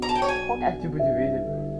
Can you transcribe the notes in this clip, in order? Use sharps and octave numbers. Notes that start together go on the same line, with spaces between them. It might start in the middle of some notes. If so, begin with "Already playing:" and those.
A#5
A5
G5
C#5
G#5